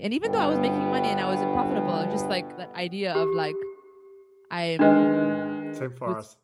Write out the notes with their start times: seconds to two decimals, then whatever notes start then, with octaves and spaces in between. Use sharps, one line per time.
0.24 G1 G2 B2 B3 F#5 G5
3.15 G4
4.79 D#3 G#3 D4 D#4 B4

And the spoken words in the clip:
And even though I was making money and I was profitable, it was just like that idea of like I'm mm, same for us.